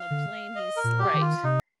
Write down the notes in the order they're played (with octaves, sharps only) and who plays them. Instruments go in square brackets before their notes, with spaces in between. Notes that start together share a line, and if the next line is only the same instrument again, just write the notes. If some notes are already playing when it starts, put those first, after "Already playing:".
Already playing: [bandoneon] F5
[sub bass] D3
[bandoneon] D#5
A#4
[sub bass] A#2
[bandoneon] G4
[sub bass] D#3
[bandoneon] F4
[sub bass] C3 [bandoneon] D#4